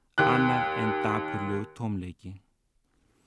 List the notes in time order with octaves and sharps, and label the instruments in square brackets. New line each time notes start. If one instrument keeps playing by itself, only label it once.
[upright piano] D#2 F#6